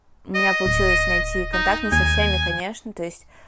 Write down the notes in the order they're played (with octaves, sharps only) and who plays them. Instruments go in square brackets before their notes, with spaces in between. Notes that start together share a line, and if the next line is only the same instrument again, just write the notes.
[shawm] D#5
[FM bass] D1
[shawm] D#4
[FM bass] D#2 [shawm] G#5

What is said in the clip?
у меня получилось найти контакт не со всеми, конечно, то есть